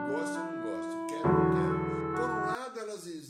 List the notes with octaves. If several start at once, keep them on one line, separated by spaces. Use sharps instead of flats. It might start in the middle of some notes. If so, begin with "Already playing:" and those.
Already playing: F#3 D4
E4
E2 D3 F#3 F#4
A4
F#4